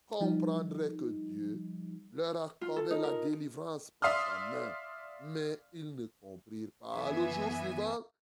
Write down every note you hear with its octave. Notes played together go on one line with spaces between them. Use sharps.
F3 G3 D#4
F4
A4
D#4
A#4
D5 E5 F5 C6 D#6 F6
F#2 E3 B3 E5 G#5